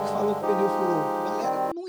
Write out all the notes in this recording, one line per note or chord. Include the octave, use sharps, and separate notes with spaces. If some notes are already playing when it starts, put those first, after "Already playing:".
Already playing: G2 D3 G#3
F3 G#3 D#4 G4
D#3 G3 C4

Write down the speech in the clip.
que falou que o pneu furou? A galera não